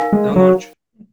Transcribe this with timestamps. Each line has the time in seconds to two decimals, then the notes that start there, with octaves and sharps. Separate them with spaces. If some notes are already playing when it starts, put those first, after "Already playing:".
Already playing: D#4 A#4 F5 G#5
0.13 G#3
0.36 F#3